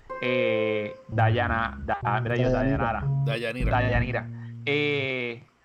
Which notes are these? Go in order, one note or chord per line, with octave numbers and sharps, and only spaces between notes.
C5
A2
G2
C#2
B2
B2
D1
C#2
C#3
A1
A#2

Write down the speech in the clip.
eh, Dayana, Dayanara. Dayanira. Eh,